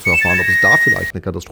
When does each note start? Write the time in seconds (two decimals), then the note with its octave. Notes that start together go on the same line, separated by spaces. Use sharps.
0.05 C#7
0.13 E7
0.21 A6
0.29 G#6
0.37 A#6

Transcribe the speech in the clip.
zu erfahren, ob es da vielleicht eine Katastrophe